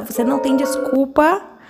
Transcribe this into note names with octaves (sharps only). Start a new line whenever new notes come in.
A4 C5 C#5 D#5 A#5
C5 C#5 A#5 B5
C#5 E5 F6
D4 C5 C#6 F6 F#6
C#4 B4